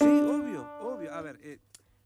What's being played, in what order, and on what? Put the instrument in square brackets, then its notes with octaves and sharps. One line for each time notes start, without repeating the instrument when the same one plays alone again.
[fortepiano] D4